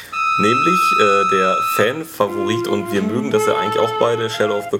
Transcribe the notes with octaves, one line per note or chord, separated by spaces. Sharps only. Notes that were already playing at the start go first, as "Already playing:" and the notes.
D#6 E6
F4
A3
A4
F5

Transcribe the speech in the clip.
Nämlich äh, der Fan-Favorit und wir mögen das ja eigentlich auch beide, Shadow of the